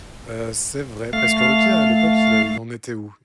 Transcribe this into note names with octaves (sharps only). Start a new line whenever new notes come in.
A3 F5